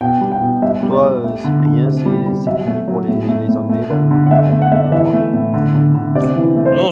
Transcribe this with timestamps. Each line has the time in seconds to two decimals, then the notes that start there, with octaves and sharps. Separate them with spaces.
0.01 B2 G5
0.21 G3
0.32 G5
0.42 B2
0.62 G3 E5
0.83 G3
0.93 D5
1.03 G3
1.24 A3
1.44 D3
1.65 D3
1.86 C3
2.06 G3
2.26 G3
2.47 F#3 E5
2.67 A3
2.88 F#3
3.08 A2
3.29 A3
3.48 A2
3.69 A3
3.90 D3
4.11 D3
4.26 F#5
4.31 A3 E5
4.52 A3
4.62 F#5
4.72 A3 E5
4.82 D5
4.92 E3 E5
5.13 A3
5.33 A2
5.54 D3
5.75 D3
5.95 D3
6.15 C3 D5
6.36 E3
6.56 A3
6.66 C5